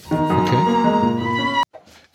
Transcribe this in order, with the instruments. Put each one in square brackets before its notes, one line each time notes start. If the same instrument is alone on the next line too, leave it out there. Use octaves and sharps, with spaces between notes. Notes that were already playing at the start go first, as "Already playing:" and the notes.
[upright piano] D#3 [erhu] A#5
[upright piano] F#2
F#2
A#3
G#3
A#2
[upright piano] A#2 [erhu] B5
[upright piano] C#4